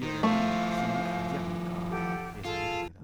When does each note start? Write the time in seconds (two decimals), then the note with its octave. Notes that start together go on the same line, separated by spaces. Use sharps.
0.03 D#3 C5
0.23 F3 A3 E4 C5 F5
1.90 G4 A4 F#5
2.45 F4 G#4 A4 A5